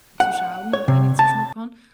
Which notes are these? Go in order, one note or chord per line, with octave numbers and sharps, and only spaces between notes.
F#5
C#5
C3
A5